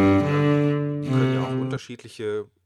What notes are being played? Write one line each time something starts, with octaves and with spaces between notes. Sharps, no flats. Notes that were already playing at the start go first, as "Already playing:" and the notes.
Already playing: G2
D3
C3